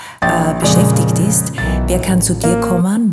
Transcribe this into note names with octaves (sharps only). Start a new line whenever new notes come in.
A#1 G5 A6
F2 A#2 C#3 F3 G#3 D5
B1 D#3 E3 A6
A1
A#3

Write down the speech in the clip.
äh, beschäftigt ist, wer kann zu dir kommen?